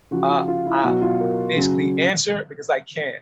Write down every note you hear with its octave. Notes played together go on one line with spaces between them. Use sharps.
C#3 F3 F#4
F4
F4
E4
B2 F#3 F#4
F4
A#4
C#3 F#3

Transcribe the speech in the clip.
uh, uh, basically answer because I can't.